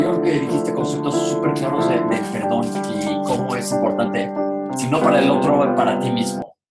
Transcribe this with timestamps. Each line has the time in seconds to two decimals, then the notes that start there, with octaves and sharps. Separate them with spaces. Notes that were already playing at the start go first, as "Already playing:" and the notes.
Already playing: D3 F3 A3 E4
0.15 D3
0.48 F3 A3 E4
0.80 D3
1.13 F3 A3 E4
1.46 D3
1.78 F3 A3 E4
2.10 G3
2.42 D4 G4
2.75 G3
3.07 D4 G4
3.39 G3
3.71 D4 G4
4.04 G3
4.36 D4 G4
4.69 C3
5.01 G3 B3 F4
5.34 C3
5.66 G3 B3 F4
5.99 C3